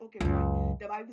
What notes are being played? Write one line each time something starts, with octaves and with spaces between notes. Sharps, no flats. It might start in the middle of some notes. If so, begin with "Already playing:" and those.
C#2 F#2